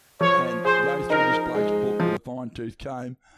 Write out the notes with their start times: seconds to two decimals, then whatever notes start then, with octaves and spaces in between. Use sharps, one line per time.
0.21 F3 C#5
0.65 G#4 C5
1.09 D#4 A#4
1.55 G#3
2.00 F3